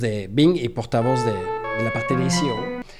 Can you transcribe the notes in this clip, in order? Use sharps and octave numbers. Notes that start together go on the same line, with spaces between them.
A4
A4
C#5
F3
B5
B3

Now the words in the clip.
de Bing y portavoz de, la parte de SEO,